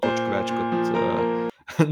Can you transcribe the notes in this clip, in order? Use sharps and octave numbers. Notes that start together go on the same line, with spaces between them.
A#2 C5
A#2
A#2
F3
F3 A#4
A#3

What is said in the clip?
točk več kot uh,